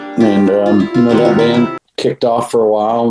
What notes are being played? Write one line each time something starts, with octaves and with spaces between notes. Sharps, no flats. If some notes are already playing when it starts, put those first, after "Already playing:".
Already playing: G3 A#3 D4
F4 G4
F4
E4
F4
C3 D#3 F#3 E4 F#4
F4
E4
E4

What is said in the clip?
And, um, you know, that band kicked off for a while.